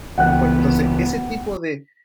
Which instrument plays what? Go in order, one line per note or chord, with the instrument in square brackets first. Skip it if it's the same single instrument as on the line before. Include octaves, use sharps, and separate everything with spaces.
[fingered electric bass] C#2 E3 [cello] B3 [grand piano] F#5 G5 F#6